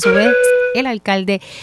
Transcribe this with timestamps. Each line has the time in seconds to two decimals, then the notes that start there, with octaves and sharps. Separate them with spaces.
0.03 A#4
0.13 C#5
0.23 B4